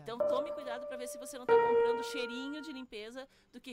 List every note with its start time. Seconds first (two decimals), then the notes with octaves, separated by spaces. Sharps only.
0.20 D5
1.49 A#4